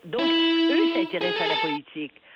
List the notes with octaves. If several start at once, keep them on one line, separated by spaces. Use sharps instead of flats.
E4
G#4
A4
G#4
A4